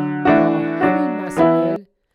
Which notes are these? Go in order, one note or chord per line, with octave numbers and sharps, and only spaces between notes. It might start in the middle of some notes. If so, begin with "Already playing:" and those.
Already playing: D3 F#3
E3 A3 D4 F#4
F#3 D4 F#4
E3 B3 E4